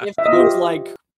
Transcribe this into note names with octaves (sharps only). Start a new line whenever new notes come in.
E5
D#5
F4
G4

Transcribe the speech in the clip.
it, it feels like